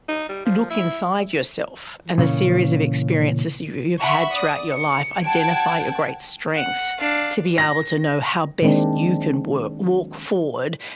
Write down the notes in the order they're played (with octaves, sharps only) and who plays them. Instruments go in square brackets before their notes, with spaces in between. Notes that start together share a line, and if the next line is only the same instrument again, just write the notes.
[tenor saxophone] D#4
G3
F3
E4
[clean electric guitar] A#2 C#3 E3 C#4
[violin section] E5 F#5 B5 C#6
D5 D#6
C#7
F#5 G5 A5 G#6 D7
[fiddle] F#5
D4 F5
[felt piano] A#6
[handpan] D#3 G#3 A#3 C4 D4